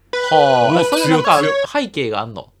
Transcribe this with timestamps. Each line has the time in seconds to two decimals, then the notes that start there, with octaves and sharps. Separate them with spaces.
0.13 B4
1.25 C#5
1.43 C#5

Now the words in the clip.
はもうあそういうなんか強背景があんの？